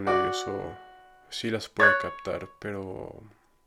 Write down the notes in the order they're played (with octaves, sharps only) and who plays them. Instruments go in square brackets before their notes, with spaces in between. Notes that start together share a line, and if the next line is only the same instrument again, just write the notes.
[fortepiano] F#4 D5
[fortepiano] C#5 [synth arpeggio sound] F#6 G#6 A6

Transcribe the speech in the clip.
nervioso sí las puede captar, pero